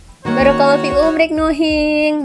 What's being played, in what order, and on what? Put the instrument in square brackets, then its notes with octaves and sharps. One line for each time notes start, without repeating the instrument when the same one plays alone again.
[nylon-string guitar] D#3 A#3 [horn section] F#4 C#5